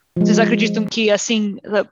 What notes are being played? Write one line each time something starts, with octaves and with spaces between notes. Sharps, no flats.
F3 G#3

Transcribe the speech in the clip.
Vocês acreditam que assim